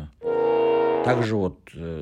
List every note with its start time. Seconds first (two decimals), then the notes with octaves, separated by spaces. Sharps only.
0.23 E2 C#3 E3 A#4